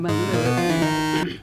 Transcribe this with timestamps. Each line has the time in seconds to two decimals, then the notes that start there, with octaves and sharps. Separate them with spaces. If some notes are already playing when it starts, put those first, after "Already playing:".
0.08 G#2 G#3
0.34 A#2 A#3
0.46 B2 B3
0.57 F3 F4
0.70 E3 E4
0.82 D#3 D#4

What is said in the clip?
men nu är det... eh,